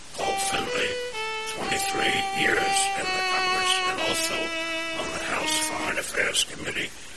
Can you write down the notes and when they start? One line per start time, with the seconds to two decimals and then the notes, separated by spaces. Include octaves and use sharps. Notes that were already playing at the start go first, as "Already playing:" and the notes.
0.19 G4
0.67 B4
1.14 A4
1.62 G4
2.56 G4
3.04 F#4
3.98 E4
5.41 D#4